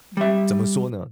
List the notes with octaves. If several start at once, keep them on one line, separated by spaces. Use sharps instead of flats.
G3 E5